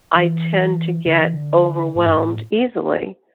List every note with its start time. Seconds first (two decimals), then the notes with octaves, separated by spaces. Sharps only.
0.16 E3
1.06 D3
1.19 E3
1.32 D3
1.96 A2
2.05 G2
2.14 A2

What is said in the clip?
I tend to get overwhelmed easily.